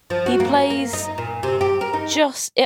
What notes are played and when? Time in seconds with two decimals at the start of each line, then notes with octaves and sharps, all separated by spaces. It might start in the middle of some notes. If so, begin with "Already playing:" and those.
0.10 F3
0.26 F#4
0.40 A#3
0.70 A#3
0.93 D#4
1.18 A#2
1.43 C3
1.61 G4
1.81 A#4
1.93 D#4